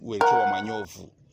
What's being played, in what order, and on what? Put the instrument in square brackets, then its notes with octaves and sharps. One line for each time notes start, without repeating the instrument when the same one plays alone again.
[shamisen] A#4 [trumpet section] F#5